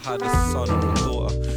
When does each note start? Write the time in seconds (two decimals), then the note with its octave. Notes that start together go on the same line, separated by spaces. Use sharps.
0.21 B3
0.68 G2 D#3 E3 A4 D6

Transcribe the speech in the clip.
had a son or a daughter.